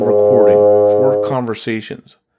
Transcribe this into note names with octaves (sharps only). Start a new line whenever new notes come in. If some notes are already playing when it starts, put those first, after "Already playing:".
G#2